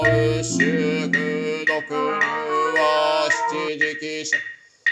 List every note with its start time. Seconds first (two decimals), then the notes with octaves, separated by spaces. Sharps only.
0.01 A#1 A#2 E4 E5 F6
0.50 F3 A3 A#3 C4 C#4
1.92 C4
2.08 G#3
2.20 A#3
2.48 F#4
2.65 B4
2.96 E4
3.33 A#4
3.49 F3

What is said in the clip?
祝毒入は七時期